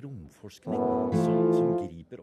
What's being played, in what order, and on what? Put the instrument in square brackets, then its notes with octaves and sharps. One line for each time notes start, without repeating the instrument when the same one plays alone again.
[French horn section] F#2 A2 B3
[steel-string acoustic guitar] E3 A3 G4 [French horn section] F3 E4 F4